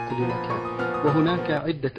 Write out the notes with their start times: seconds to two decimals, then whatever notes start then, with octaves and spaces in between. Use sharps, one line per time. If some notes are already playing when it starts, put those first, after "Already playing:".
Already playing: A#2 G#5
0.10 A#5
0.20 F3 B3
0.30 B5
0.50 A#2 C#6
0.65 D#6
0.79 F3 B3 F6
0.94 D#6
1.08 A#2 D#6
1.28 C#6
1.38 F3 B3